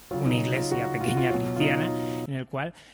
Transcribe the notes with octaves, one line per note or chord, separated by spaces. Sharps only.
C#3 F#3 F4
D#4
F4
F#4
F4
F#4
F4
B2 F#3
F4
D#4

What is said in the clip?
una iglesia pequeña cristiana, en el cual